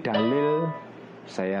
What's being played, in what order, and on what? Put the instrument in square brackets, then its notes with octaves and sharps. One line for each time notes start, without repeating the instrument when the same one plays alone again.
[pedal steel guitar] D5 E5 B5 D#6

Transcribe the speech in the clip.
dalil saya